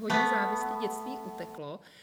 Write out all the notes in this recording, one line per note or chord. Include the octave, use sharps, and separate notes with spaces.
A3 B3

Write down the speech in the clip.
hodně hmm. závislý dětství uteklo,